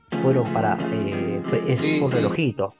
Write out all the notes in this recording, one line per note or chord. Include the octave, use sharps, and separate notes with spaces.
C#3 F3 A3 C#4
C#3 F3 A3 C#4
C#3 F3 A3 C#4
C3 F3 G#3
C3 F3 G#3
C3 F3 G#3
C3 F3 G#3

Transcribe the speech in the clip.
fueron para. eh, fue, es Sí, un sí. relojito.